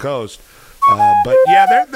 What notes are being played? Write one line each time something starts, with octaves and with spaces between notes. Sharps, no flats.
C#6
G#5
C5
G5
F#5